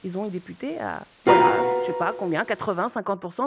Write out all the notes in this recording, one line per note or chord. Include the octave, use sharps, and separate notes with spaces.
F4 F#4 B4 A#5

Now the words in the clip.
Ils ont une députée à, voilà, je sais pas combien, 80, 50%.